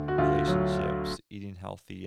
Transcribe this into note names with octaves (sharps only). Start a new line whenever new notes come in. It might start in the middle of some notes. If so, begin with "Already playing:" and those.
Already playing: D2
F#4
D2 F4
F#3